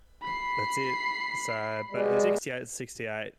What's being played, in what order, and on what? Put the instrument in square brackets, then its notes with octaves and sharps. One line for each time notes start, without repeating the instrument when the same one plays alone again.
[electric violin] B5 C7
[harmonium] B2 G3 G#3